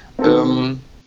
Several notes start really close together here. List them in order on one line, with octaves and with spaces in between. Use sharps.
C4 A4 D#3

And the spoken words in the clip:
ähm,